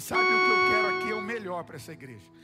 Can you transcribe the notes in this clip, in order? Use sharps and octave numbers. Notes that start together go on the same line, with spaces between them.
F#4 C#6